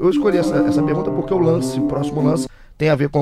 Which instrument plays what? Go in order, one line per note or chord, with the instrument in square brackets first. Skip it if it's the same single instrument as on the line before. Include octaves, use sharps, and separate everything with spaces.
[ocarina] D4
[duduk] F3
[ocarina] D#4
[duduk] G3
F3
[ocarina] D4
[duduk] D#3
C3
B2
[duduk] C3 [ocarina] C4
[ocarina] D4
[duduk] D3
[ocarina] D4
[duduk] C3
[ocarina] C4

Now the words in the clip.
Eu escolhi essa, essa pergunta porque o lance, o próximo lance, tem a ver com